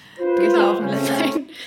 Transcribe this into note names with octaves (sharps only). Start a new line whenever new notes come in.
F4 B4 C5
C#3 A3 C4 C#4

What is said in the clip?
durchlaufen genau. lässt. Nein,